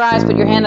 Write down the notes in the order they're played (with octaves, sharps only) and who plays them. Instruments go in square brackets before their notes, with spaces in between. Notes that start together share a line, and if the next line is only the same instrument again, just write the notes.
[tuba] A1